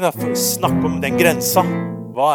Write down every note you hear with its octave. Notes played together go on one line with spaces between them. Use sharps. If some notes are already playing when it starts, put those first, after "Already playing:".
A2 F#3 B3
F2 C3 E3 G#3
A#2 F#3 B3
A#2 F3 A3 C4 E4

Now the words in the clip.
da, snakke om den grensa. Hva